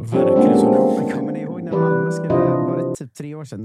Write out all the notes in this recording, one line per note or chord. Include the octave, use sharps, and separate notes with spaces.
F3 G3 C4 D4 A4 C#5
G#3 A#3 B3 C#4 D4
G3 G#3 C4
E3 G3 B4 D5
C3 F3 D4 E4 F4 D#5